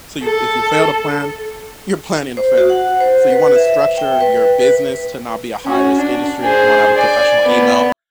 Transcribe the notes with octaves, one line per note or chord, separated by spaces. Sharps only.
A4
C5
F#4
F#5
C5
B4
E5
E5
G5
B4
B4
C#4 F#4
D4
G#4 C5
D5 G#5
B3